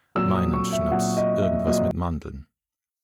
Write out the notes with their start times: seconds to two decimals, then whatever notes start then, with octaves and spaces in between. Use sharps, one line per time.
0.15 A#2 F#3 E6
0.35 D#6
0.54 C#6
0.72 E5
0.91 A#2 F#3 F#5
1.17 D#5
1.42 E5
1.67 A#2 F#3 D#5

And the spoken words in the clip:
meinen Schnaps, irgendwas mit Mandeln.